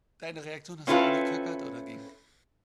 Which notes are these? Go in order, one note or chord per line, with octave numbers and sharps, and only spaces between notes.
C4 C#4 E4 F4 A4 B4